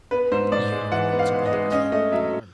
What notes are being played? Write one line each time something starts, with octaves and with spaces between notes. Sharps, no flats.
B3 B4
G#2 C5
G#2 D5
G#3
E3 F#5
B3
F5
G#3
D#5
G#3
C#4 D#5
A3 D#5
F#3 E5